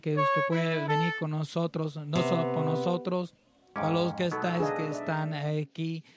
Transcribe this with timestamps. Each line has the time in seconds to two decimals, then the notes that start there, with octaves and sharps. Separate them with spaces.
0.17 C#5
0.51 E4
0.88 A4
2.15 C3 B3
3.76 F2 G#2 G#3 C#4 D6
4.32 B2 F#3 B3 D#4 A4
4.60 D4 G#4 B4 D#5 F5
4.92 D5 E5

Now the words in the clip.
que usted pueda venir con nosotros, no solo por nosotros, para los que, están, que están aquí,